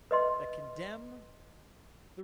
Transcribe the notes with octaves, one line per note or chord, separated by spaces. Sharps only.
B4 D#5 C6